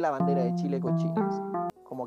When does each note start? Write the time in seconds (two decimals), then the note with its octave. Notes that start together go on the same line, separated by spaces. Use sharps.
0.20 F3
0.87 E3
1.17 A3
1.21 G3
1.54 F3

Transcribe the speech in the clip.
la bandera de Chile cochinas. Como